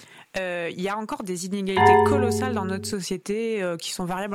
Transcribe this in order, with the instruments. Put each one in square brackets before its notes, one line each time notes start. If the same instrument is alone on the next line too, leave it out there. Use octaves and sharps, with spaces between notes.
[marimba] G2 A3 G#4 F#5 A#5 A6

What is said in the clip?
euh, il y a encore des inégalités colossales dans notre société euh, qui sont variables